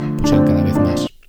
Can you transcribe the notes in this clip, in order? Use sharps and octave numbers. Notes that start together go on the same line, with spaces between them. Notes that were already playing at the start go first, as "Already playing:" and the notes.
Already playing: D3 F3 A3
D4
D3 F3 A3 C4
A#2 F3 C4 D4 D#4